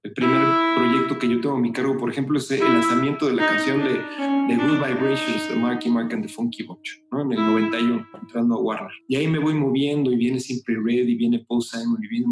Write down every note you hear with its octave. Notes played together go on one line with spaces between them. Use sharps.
E4
E4
D#4
D4
C#4
D4
D#4
E4